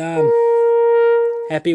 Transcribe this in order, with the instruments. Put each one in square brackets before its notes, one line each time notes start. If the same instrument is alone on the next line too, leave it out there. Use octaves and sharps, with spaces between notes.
[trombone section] A#4